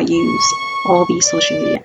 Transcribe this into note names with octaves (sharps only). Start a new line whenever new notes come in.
C#6
D5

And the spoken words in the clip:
use all these social media